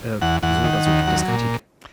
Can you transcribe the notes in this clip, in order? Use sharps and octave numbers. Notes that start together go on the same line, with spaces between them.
E2 F#5
E2 F#5
D#3
D#2
F#3
A#2